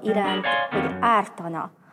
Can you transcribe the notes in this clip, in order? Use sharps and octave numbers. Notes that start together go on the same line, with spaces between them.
G3
D4 G#4 A#4 B5
C#5 D5 F5 G#5 A#5 C6
F2 B2 D#3 G3 A#3 B3
F#2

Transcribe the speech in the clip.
iránt, hogy ártana,